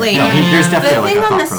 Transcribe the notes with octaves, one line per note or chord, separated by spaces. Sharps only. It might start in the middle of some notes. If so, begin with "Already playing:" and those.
C#3
A3
F#3
F3